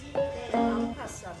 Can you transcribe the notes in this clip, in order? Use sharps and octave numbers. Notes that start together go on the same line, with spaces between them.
C#5 A5
A#3 C#4 F5